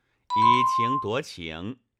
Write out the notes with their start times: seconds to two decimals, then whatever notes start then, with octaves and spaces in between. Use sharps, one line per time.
0.30 B5
0.42 C6
0.54 C6